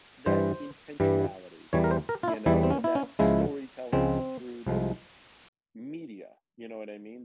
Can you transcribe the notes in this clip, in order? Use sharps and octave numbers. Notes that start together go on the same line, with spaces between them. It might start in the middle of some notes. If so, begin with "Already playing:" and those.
G2 E3 G3 C5
G2 E3 G3
E2 E3 G3 C#5
A#4
C5
A#4
F4
E4
E2 E3 G3 E4
C4
C#4
E4
C#4
C#2 C#3 F3 G#3 E4
C#2 C#3 F3 G#3 C4
C2 C3 F3 G#3